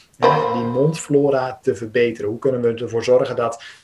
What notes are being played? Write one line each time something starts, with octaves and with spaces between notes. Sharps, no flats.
A#3 C5 B5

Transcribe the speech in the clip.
hè, die mondflora te verbeteren. Hoe kunnen we ervoor zorgen dat...